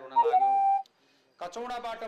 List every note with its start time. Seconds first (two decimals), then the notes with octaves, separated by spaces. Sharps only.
0.16 A#5
0.24 A#4
0.32 F#5
0.40 G5